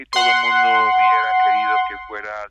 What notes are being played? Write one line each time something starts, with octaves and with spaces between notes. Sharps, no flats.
F#5 C6